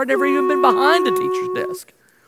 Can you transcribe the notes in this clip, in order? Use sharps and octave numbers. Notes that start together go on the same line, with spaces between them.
G#4
F#4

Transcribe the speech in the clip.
I'd never even been behind a teacher's desk.